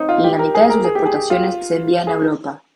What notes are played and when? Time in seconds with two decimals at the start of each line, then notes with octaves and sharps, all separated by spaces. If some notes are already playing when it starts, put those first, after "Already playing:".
Already playing: C4 D#4
0.09 F4
0.24 G4
0.39 A#4
0.55 G#4
0.70 A#4
0.84 G#4
0.95 G4
1.06 G#4
1.16 G4
1.30 F4
2.07 G#4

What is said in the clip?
y la mitad de sus exportaciones se envían a Europa.